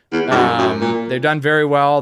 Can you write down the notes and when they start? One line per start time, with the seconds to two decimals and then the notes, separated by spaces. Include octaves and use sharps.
0.13 E2
0.31 G2
0.35 F#2
0.58 F#2
0.81 A#2